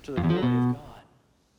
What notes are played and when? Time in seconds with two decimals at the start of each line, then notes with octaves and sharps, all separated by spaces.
0.17 F2
0.24 E2
0.30 F3
0.36 F#3
0.43 B2